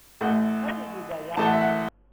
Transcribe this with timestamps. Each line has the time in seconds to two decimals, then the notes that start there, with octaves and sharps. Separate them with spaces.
0.21 A1 A2 A3 F#5
1.37 A1 A2 E3 A3 A5
1.45 F#5
1.53 E5
1.61 F#5